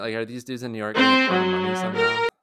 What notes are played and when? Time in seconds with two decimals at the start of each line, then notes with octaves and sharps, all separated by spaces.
0.95 C4
1.30 F#3
1.94 A#4